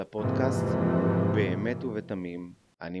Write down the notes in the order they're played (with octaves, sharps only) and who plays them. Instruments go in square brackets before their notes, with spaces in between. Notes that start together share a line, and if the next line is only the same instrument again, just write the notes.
[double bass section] F2 G#2 C3 E3 F3 A#3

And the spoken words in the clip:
הפודקאסט באמת ובתמים אני